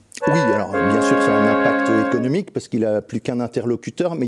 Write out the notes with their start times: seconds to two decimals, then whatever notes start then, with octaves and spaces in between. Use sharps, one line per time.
0.22 B4 C#5 A5
0.73 G#3 C#4 C5 C#5 F5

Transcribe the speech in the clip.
Oui, alors bien sûr, c'est un impact économique parce qu'il a plus qu'un interlocuteur, mais